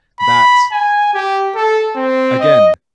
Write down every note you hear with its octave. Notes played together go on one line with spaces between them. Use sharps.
B5
G#5
G4
A4
C4
D#5